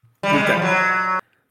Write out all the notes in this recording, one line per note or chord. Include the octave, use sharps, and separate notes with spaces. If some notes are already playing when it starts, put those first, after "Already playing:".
G3
G#3
G3
F3
F#3